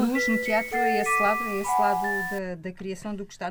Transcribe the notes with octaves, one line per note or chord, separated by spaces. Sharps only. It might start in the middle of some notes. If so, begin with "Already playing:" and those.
B4 B6
C#7
A4 F#5 A6 C7
D6 B6 D#7
F#5 G#5 B5
A6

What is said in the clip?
seduz no teatro é esse lado, é esse lado da, da criação do que está,